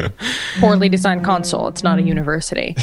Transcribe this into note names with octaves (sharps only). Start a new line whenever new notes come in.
F#3
F3
F#3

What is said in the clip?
a poorly designed console. It's not a university.